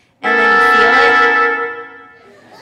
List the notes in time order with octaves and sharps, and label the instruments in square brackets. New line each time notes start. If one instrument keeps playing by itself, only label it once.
[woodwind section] B3 C#4 E4 A4 A#4